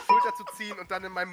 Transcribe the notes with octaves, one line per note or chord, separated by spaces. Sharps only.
B5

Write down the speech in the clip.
Schulter zu ziehen und dann in meinem